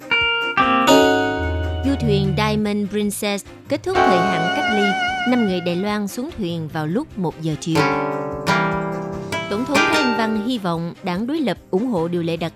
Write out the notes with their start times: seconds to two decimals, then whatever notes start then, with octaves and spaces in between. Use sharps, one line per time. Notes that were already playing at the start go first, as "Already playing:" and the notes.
0.11 A#4
0.57 A#3 C4 G4
0.87 C#4 D#4 F#4 A4 F#5
1.37 E2
2.00 D3
3.95 G#3 A3 C#4 F#4 F#5 G5
7.75 D3 G3 C#4
8.47 E3 G3 A#3
9.32 E4
9.75 D4 D#4 G4 G#4 A#4 B4
9.93 A#4 A5 A#5